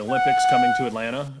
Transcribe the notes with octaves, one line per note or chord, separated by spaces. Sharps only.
F#5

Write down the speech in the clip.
Olympics coming to Atlanta.